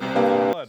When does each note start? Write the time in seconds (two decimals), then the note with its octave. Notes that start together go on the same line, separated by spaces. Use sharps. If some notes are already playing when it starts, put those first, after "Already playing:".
Already playing: C2 C3
0.15 G2 A#3